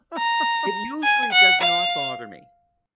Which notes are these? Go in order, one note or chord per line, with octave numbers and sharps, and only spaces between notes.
A#5
G#5
F#5
F5